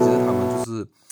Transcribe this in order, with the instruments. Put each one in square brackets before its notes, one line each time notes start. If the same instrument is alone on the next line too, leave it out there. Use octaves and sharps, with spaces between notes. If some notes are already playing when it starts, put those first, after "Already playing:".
Already playing: [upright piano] B2 F#3 B3 E4 A4